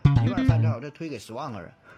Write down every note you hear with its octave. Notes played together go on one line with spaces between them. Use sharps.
C#3
A2
B3
C4
A2